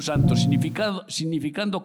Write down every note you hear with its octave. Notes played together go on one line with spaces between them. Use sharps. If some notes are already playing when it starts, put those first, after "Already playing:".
A#2 C#3 F3 A#3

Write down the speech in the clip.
Santo, significando